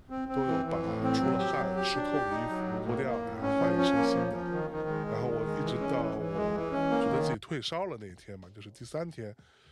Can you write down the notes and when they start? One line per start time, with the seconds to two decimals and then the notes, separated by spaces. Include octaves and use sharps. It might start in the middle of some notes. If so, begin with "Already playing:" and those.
0.10 C4
0.28 C4
0.47 E3
0.66 E3
0.84 A2
1.03 C4
1.20 F#3
1.39 G4
1.57 F#3
1.75 G4
1.94 D4
2.13 G4
2.31 D#4
2.49 F#3
2.67 A2
2.86 A#3
3.04 A#3
3.23 A2
3.41 C#4
3.59 F3
3.78 C#4
3.96 A#3
4.14 F3
4.33 F3
4.52 D#3
4.70 D#3
4.88 G#3
5.07 D#3
5.25 D#3
5.43 G#3
5.62 E3
5.81 C#4
5.98 E3
6.17 E3
6.35 G#3
6.54 E3
6.72 C#4
6.90 A#3
7.09 D#3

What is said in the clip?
都有把出了汗湿透的衣服脱掉，然后换一身新的。然后我一直到我觉得自己退烧了那一天嘛，就是第三天。